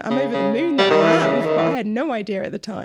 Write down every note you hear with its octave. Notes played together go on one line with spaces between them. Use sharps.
C#3
C#3
G3
D#3
E3
C#3
E3
D#3
E3